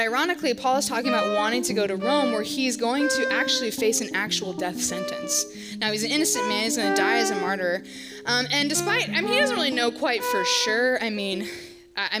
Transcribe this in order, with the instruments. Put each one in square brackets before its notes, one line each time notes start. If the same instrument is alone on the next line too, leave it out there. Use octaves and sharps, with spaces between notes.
[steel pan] D4
D4
G3
C5
G#3
D4
[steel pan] G#3 [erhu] D#5
[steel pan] C5
D4
F4
G3
G3
[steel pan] G3 [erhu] D5
[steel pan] D4
D4
D4
B3
B3
[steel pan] D4 [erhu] C5
[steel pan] B3
D4
C4
D#4
C4
G#4
D#4
F3
G4
D#4
B3
[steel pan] B4 [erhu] D5
[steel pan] G4
D#4
G#4
G#3
G#3
D3
D4
G#4
[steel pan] F4 [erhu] B4
[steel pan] B3
D4
[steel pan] D4 [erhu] G4
[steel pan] F4
D4
G#4
G3
C4
C4
C4
G#4
D3
D3
G#3
[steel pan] D3 [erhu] F4
[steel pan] D3
G#3
[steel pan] B3 [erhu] G#4
[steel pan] B3
B3
D#4
D#4
D#4
[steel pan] G4 [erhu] B4
[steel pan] C5
C5
C4
G4
C5
C5
F4